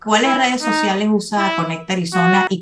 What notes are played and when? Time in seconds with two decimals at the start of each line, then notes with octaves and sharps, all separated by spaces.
0.25 E4
0.62 D#4
1.38 E4
2.13 F#4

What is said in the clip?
¿Cuáles redes sociales usa Conecta Arizona y